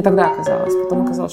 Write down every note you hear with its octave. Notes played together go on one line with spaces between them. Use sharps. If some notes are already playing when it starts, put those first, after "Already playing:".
G4
A#5
C#5
F#4
B3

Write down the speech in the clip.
тогда казалось. Потом оказалось,